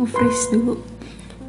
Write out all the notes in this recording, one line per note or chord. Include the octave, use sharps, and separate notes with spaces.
B4 C6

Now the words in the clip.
nge-freeze dulu.